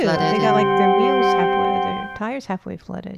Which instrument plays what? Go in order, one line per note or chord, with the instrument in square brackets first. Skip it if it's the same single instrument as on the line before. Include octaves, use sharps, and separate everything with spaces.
[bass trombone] G3 [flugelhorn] C4 [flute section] F#5 [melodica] G5 C6